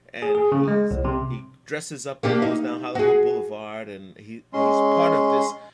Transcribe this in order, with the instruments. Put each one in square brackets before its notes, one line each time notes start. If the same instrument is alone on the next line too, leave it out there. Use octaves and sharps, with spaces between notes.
[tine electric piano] G#4
G#4
C#3
G#3
C2
C3
[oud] A#3 D4 G4
D#4
F#4 G#4
[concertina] G#3 C#4 C6